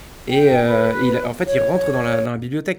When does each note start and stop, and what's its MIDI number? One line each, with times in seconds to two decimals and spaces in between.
0.29 0.61 79
0.66 1.23 71
1.46 1.69 73
1.75 2.22 73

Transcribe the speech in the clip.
Et, euh, et il, en fait, il rentre dans la, dans la bibliothèque.